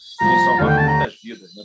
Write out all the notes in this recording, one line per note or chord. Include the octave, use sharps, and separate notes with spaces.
C2 A#2 F3 A#5
D#2 D3 A3 D#4 F5
G5
A5
A#5